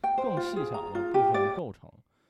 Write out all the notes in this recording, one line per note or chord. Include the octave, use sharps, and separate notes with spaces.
G5
C5
F4
G#4
A#5
F4
G4
D5